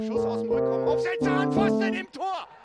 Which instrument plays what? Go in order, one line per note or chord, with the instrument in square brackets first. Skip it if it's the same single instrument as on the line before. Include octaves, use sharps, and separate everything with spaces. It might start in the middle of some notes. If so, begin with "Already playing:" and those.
Already playing: [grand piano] A3
[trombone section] A2 [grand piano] A#4
[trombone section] C3 [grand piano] A#4
[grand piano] A#4
[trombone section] D3 [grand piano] C4
[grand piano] A3